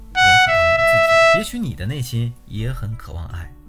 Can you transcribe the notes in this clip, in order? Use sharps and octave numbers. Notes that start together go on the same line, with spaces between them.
F#5
E5
E5
E5